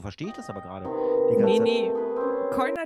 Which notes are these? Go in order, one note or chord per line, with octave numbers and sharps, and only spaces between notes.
D#5 G5
C3 D#3 B3
A3 G5
G#4 B4
C4 C#4
A#4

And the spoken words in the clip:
verstehe ich das aber gerade. Die ganze nee, Zeit. nee. Coiner,